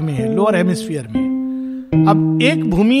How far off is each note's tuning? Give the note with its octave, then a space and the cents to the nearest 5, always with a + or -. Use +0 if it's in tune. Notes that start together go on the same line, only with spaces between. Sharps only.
A3 +10
C4 -5
D#3 +35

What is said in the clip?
में है लोअर हेमिस्फियर में। अब एक भूमि